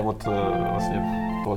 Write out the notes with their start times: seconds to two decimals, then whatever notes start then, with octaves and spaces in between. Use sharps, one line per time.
0.03 A2
0.22 A2 F5
0.29 G5
0.41 F3
0.53 G5
0.60 A2
0.78 A3 A5
0.97 A3
1.04 A#5
1.12 A5
1.16 A2 A#5
1.29 C6